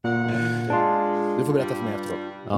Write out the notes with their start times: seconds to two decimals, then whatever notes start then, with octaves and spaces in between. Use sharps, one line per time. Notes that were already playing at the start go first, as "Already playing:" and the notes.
0.04 D2 A#2 A#4 F#5
0.70 G#3 D4 F4
1.58 G2 G3